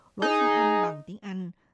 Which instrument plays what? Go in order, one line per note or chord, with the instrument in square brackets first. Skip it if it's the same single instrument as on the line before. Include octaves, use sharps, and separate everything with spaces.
[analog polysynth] D#4 [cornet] G#4